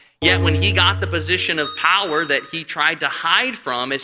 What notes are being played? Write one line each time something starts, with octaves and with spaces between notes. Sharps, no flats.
F#2
D#6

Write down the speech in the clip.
Yet when he got the position of power that he tried to hide from, as